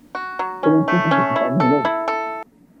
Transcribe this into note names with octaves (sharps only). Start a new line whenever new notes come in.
F#4
F#3
C#4
A3
C#4
E4
A4
E4
A4